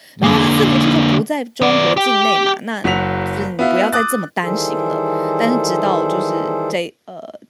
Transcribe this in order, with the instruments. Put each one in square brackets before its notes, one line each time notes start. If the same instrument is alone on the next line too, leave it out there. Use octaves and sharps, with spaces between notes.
[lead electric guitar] D3 A#3
B3 D5
G4 G5
[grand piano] F#1 F#3 F#5 B6 F7
B3 E4 F#4 E5 F5
D6 D#6 F#6 A6
[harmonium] D#3 E3 G3 G#4 A4 C5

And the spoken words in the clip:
那他的伺服器就不在中国境内嘛，那就是你不要再这么担心了。但是直到就是这呃